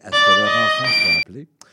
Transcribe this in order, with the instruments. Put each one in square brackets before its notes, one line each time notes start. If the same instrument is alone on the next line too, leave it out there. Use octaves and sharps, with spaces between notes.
[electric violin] D5
D#5
D7